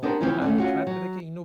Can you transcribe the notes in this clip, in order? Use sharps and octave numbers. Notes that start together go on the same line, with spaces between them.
B3 D4 G4 A#4 C5
C#3 E3 F3 G3 C4 C#4
A3 C#4 D5
C#4 F4 F#4 C#5
F#3